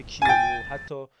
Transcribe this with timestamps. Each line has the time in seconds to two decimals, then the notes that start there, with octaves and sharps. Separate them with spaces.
0.22 G#5
0.25 A6
0.29 G5